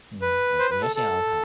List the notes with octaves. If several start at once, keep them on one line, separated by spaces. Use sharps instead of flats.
B4
C5
B4
A4
A4